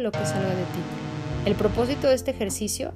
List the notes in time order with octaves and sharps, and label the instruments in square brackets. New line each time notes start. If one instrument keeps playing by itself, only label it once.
[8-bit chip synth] G#2 B2 D3 [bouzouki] D#3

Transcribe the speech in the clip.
lo que salga de ti. El propósito de este ejercicio,